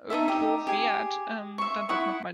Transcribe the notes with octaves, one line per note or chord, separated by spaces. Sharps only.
D#4 E4 A4 E5
D#4 G4
G4 G#4 G#5
E5 C6 C#6
E4 F#5 C#6 D#6